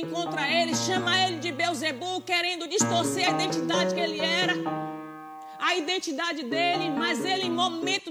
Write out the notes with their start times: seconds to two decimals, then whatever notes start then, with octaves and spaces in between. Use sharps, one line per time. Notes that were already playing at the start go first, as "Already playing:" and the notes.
0.03 E3
0.26 D#3
0.49 B2
0.72 A#2
0.96 A#2
2.80 A#2
3.04 C#3
3.27 D#3
3.50 E3
3.73 F#3
3.96 G#3
4.19 F#3
4.42 E3
4.66 D#3
6.51 C#3
6.73 D#3
6.97 A#3
7.19 C#3
7.43 B2
7.82 C#3